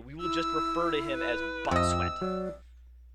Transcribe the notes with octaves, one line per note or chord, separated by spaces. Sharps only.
E4 E6
B4
F2 C3 D#5 E6
F#3 D5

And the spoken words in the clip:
we will just refer to him as Butt Sweat.